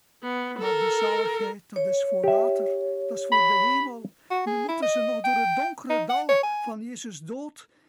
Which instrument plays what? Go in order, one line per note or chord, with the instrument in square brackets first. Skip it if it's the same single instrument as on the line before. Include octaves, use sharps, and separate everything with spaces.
[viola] B3
A4 A#4
[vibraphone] C#5
[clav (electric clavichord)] G4 E5
[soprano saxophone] B5
F#4
G#4
E4
D#5
G5
D#4
F#5
C#5
G#5